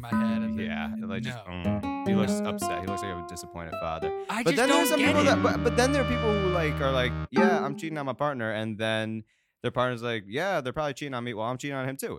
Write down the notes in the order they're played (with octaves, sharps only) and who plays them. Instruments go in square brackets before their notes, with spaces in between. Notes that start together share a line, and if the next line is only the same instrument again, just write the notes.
[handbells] A3
[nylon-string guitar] G#2
C#4
G3
G#3
F4
F4
E5
G4
[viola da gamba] C4 B4
[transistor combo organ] G2 F#3 C#4 [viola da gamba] D4
[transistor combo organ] D#2 [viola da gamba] D5
[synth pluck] G#3 A3 G4